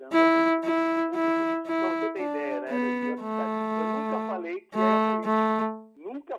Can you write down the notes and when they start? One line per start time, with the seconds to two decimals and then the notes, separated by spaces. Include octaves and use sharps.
0.13 E4
0.64 E4
1.15 E4
1.67 E4
2.18 D4
2.69 B3
3.21 A3
4.75 A3
5.26 A3